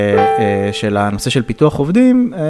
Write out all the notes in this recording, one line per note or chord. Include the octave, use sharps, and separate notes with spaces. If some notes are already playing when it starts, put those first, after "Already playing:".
A4 G5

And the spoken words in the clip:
אה, של הנושא של פיתוח עובדים,